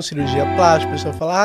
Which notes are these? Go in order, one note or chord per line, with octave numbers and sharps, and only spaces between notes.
F#2 F#3 G#3 C4 E4 G5